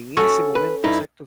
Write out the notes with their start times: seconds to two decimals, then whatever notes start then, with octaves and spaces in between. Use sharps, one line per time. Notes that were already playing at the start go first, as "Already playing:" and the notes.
0.17 C#4 F#4 A4
0.55 B4
0.84 G2 D#4 E4